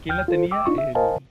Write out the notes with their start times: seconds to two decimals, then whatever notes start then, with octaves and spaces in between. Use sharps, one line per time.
0.09 D#2 G5 F6 G6
0.28 F4 A4 C5
0.51 G5 D6 E6
0.66 D4 D#4 F4 C#6
0.78 E5
0.95 A#4 C5 D#5 F5 G#5 A5